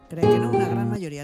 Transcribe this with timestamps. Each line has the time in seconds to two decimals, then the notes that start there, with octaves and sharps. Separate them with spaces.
0.22 A#2 G#4
0.53 G4
0.68 A#2